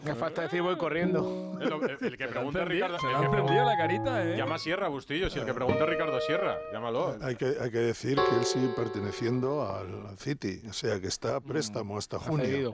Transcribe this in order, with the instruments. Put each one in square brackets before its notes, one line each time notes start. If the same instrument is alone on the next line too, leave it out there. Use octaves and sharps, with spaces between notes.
[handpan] F#3 D#4
[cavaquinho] C6
[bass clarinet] C#3
[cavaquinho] G#5
[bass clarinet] A2
[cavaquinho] C#6
[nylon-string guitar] A#4 [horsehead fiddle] D#5
[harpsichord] F#4 G4 A4 C5 C#5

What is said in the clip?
Me falta decir voy corriendo. El, el que pregunta Ricardo. se le ha que encendido pregun- la carita, ¿eh? Llama a Sierra, Bustillo. Si el que pregunta es Ricardo Sierra, llámalo. Hay que, hay que decir que él sigue perteneciendo al, City, o sea que está a préstamo hasta junio.